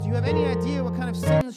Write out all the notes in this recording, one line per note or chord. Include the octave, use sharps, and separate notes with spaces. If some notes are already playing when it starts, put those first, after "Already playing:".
Already playing: G#2 D#3
F2 F3 A#4
D#3 C#5